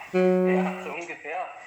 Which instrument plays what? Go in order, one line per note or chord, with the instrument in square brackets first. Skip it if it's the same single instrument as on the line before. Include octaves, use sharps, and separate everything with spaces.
[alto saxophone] F#3